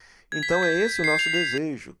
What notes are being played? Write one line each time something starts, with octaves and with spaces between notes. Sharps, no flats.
G#6
B6
G6
B6
C7
F7
F7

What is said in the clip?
Então é esse o nosso desejo.